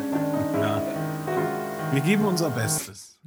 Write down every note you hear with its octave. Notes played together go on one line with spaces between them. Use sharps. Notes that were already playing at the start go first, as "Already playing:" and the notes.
Already playing: G#2 C#4 D4
D#3 D4
D#4
G#2 E4
D#3
F#4
G#2 F4
D#3
G#2
D#3